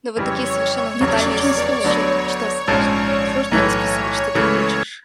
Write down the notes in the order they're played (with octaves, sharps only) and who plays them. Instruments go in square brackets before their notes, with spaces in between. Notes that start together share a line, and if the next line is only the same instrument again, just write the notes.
[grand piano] F2 C#3 E3 G3 C4 [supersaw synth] C#5
[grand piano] F1 E2 C#3 F#3 [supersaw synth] D5
[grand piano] D2 D3 F#3 B3 D4 [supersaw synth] C#5
[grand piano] A#1 G#2 F3 G#3 C#4
B1 A2 E3 A3
[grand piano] C#2 C#3 E3 A3 [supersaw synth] C#5